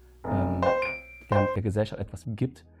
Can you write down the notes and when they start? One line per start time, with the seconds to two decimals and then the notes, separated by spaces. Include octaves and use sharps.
0.24 F1
0.63 C5
0.82 D7
1.32 C5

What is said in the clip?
ähm, der, der Gesellschaft etwas gibt,